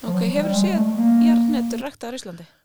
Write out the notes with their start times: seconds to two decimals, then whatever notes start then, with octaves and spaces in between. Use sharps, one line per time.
0.07 F3
0.14 F#3
0.34 G3
0.44 G3
0.54 G#3
0.76 A3
0.96 A#3